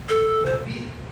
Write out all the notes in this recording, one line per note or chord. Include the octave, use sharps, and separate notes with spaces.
A4
C5